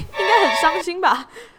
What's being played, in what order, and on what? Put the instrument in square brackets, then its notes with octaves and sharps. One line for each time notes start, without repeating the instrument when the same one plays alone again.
[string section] C#5 D5 E5 A5 A#5 D6